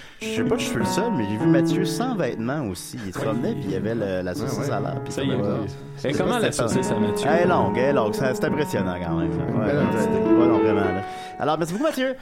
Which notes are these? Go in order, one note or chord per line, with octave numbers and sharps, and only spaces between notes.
A3
B3
C#4
B3
F#3
E3
D3
C#3
D3
C#3
C#3
C#3
C#3
C#3
D3
F#3
G#3
G#3
G#3
F#3
F#3
G#3
A3
G#3
F#3
F#3
E3
D3
C#3
C#3
D3
F#3
A3
A3
E4
G#4
A4
G#4
F#4